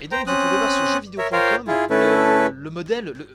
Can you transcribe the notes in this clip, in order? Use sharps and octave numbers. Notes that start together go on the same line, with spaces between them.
C5 G5 A#5
C4 C#4 D#6 F#6
A#4 C#5 E5
F4 A#4 C5 C#5 F5 G5
E4 F4 G#4
A3 C#4 E4 A4 B4